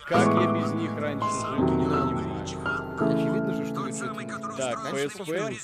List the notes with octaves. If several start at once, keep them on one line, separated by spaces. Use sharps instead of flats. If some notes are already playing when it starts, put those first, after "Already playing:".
A2 E3 G#3 B3 D6
C#6
D6
C6
F2 C3 D#3 F#3
E6
F6
C#3 E3 A3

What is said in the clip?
как я без них раньше жил, не Ну. понимаю. Очевидно же, что виджеты нужны. Так, Раньше просто не PSP.